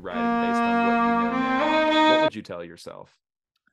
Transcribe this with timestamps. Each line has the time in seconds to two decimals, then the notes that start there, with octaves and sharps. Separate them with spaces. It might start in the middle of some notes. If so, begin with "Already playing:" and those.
0.12 A#3
1.31 C4
1.60 D#4
1.90 D#4